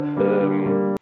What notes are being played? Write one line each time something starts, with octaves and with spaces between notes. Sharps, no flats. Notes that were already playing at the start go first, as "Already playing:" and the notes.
Already playing: D3
G3 A#3
D3
G3 A#3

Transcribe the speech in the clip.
ähm,